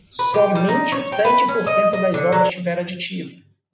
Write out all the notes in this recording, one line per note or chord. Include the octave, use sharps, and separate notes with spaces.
B4
G4
G3
D#4
C#5
G5
B4
C#4
D#5
D#5
D3
F#3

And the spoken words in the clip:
Somente 7% das obras tiveram aditivo.